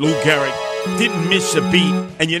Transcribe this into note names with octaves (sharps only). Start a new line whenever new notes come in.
A4 C#5 D#5 E5 G#5 B5
F#3 G#4 A4 D#6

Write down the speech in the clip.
Lou Gehrig, didn't miss a beat, and you